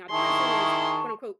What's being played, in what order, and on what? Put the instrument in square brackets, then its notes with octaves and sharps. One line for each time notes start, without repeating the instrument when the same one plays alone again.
[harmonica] D#3 E4 G#4 [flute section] A5 C#6 [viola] C6